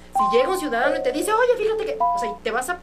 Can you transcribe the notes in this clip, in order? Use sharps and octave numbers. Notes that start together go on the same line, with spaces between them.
G5 C6
C5 C#5 D#5 F#5
A4
F5 B5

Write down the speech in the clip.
Si llega un ciudadano y te dice, oye, fíjate que, o sea, ¿te vas a,